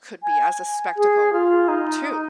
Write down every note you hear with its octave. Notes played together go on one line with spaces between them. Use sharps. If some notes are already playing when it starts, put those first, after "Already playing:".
G#5
G#4
F4
D#4